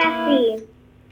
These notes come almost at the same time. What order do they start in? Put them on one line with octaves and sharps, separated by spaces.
B4 A#3 E4